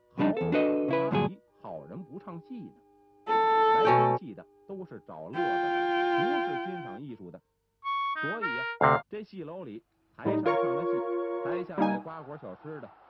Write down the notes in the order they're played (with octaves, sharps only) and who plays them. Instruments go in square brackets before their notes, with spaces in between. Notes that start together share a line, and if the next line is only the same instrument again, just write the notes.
[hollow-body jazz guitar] F2 C#3 G3 G#3 D4 D#4
E2 A4
D4 F#4 A4 B4 D5 D#5
C#3 E4 B4
G2 A#2 D3 F#3 D4 G#4
[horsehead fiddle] A4
[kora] B2 C#4 G5
[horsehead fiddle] F4 G5
[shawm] C#6
D#4
A#4
[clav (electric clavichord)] D2 C3 [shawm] F5
[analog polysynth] A2 G3 D#4
F4 A#4 C#5 C#6
G3 A#3 D#4 G#5